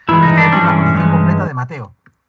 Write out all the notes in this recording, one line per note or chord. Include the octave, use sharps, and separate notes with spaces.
G2 E3 G#3 E4
D#4
D4
G2 E3 G#3 C#4
G2 E3 G#3